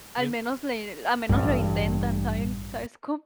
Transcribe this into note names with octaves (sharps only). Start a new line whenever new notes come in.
A1 G2